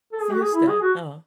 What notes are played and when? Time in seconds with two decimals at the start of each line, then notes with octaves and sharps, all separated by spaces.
0.12 A4
0.22 G#4
0.32 F#4
0.43 G#4
0.54 E4
0.68 G#4
0.82 F#4